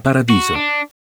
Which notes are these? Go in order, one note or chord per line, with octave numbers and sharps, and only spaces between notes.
F#4
D4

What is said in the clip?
paradiso.